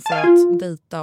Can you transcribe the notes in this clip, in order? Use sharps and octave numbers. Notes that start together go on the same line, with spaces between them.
A5
F5
G#5
F4